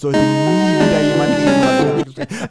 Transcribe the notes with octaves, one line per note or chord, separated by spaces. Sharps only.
G#3 D#4
F#4
G#3 D4
E3
G3 C#4
C4
D3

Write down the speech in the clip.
sollte nie wieder jemand lesen, was sie da weggestrichen hat.